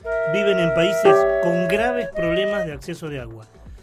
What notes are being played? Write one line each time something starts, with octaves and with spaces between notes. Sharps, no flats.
A#4 E5
G4 C#5
D#5